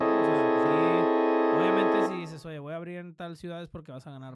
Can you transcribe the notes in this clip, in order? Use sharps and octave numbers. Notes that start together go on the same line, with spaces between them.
C4 E4 G#4 A4 C#5 D#5